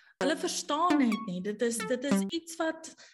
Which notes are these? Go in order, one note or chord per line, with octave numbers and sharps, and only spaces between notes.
F#3
D4
C#6
A4
G3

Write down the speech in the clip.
hulle verstaan net nie. Dit is dit is iets wat